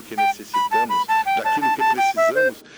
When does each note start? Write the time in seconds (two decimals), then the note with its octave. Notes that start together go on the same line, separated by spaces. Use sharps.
0.18 G5
0.54 B5
0.71 A5
0.89 B5
1.09 A5
1.26 G5
1.44 A5
1.62 A5
1.80 A5
1.98 G5
2.17 E5
2.35 C5